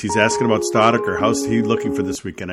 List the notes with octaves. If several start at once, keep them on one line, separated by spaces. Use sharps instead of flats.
G#4 A#5
G#4
F4
G#4 C6
G#4
C#4
G#4
G#4
C#4